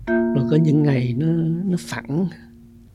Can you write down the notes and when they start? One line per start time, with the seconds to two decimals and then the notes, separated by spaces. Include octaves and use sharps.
0.07 A#3 F4 E5 G6